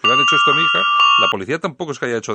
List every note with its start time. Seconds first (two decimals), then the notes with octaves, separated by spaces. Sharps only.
0.04 D6 F7
0.28 F6
0.53 D6
0.76 F6
1.00 C#6 F7